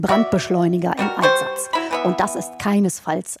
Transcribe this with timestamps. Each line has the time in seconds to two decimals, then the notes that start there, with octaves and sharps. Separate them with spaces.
0.09 F#4 D5 E5
0.97 B2 G3 F#4 A#4
1.22 G3 C5 C#6
1.73 F#3 E4 B5
1.91 E3 B3 E5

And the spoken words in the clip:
Brandbeschleuniger im Einsatz. Und das ist keinesfalls